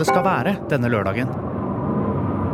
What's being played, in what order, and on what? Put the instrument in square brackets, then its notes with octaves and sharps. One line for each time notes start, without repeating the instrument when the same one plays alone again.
[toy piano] G4 C5 G5 C6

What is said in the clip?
det skal være denne lørdagen.